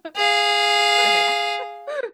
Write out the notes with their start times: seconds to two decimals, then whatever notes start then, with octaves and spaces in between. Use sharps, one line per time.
0.16 G#4 F5